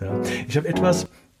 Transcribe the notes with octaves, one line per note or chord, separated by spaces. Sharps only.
G#2 F#3 B3
F#2 D#3 F#3 A3